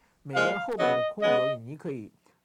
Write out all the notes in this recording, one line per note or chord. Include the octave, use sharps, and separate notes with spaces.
A#2 F3 G#3 F5
C#3 F#3 B3 D#5
C#3 G#3 B3 D#5